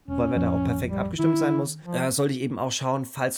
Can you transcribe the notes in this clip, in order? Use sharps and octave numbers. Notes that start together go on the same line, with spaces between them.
E1 C#4
A1 F2 F3
G3
D#3 E4
F3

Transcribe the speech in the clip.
weil wir da auch perfekt abgestimmt sein muss, äh, sollte ich eben auch schauen, falls